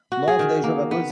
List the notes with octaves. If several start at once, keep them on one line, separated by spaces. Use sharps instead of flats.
F#4
G#4
D#3
A#3
B3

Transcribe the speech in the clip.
nove, dez jogadores.